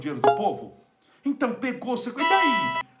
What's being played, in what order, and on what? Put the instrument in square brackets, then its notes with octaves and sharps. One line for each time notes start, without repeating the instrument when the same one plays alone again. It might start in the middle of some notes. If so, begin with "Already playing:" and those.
[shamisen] G#4 F5
[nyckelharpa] E5 B5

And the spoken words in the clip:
dinheiro do povo? Então pegou, sequestrou, e daí?